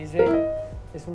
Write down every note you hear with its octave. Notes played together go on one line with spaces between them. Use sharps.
A#4
E4
D#5